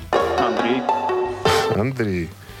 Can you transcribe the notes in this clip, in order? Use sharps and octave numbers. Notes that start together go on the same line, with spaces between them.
F4 A#4 C#5
F#4
B3 C#4
A5
F#4
C4 A4